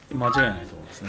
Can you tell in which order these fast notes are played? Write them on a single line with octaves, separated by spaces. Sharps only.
C#6 D#6 E6 G#5 F#6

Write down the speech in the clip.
間違いないと思いますね。